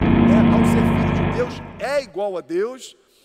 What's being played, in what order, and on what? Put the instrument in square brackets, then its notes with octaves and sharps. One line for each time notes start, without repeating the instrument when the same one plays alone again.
[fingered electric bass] G1 F2 [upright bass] A#3 E4